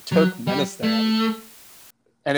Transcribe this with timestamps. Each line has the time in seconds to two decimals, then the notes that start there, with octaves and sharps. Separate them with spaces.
0.12 F#3
0.47 G3
0.83 A3